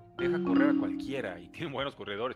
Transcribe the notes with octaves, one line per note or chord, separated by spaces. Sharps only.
C#3 F#3 F4
C#4
D#4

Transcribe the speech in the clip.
deja correr a cualquiera y tiene buenos corredores.